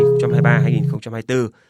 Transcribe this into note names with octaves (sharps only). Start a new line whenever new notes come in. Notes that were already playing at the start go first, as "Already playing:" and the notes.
Already playing: C3 E3 G#4
C#3 E3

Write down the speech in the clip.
2023-2024,